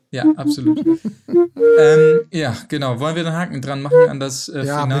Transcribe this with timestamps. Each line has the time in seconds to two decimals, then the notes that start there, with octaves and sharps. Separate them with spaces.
0.23 D#4
0.44 D4
0.64 D#4
0.85 E4
1.33 F4
1.60 A#4
3.91 B4